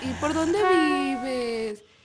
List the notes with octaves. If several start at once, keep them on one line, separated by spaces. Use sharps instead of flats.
F#4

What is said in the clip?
¿Y por dónde vives?